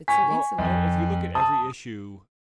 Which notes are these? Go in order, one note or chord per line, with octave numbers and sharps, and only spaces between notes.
G#5 C#6 B6
F2
A5 D#6